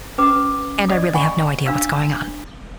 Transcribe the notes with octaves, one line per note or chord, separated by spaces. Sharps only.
C#4 B4 D6
D5 D#5 D#6
F#5 G#5 B5 C#6
D4 F5 E6